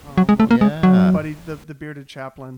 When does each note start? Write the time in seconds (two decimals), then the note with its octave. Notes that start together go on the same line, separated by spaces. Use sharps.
0.18 F#3
0.29 G#3
0.40 A3
0.51 A#3
0.61 G#3
0.83 F#3